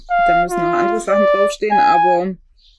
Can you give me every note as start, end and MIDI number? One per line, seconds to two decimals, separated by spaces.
0.10 0.43 77
0.50 1.02 65
1.09 1.51 74
1.72 2.16 80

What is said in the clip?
da müssen noch andere Sachen draufstehen. Aber